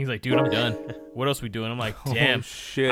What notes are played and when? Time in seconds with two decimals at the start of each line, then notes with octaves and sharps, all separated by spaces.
0.31 D4 D#4 G#4 A#4 C#5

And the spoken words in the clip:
He's like, "Dude, I'm done. what else we doing?" I'm like, Oh, "Damn." shit.